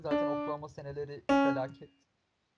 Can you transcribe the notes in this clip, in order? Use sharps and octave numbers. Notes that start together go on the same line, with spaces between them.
D4
C#4